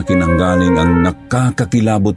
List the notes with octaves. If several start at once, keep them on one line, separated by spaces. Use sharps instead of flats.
C#5
C5
C5
A#4
A4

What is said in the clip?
akin ang galing ang nakakakilabot